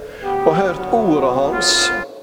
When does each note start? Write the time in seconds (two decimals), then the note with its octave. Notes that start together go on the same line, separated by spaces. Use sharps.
0.23 D2 B3 G4
0.75 F#3
1.53 F4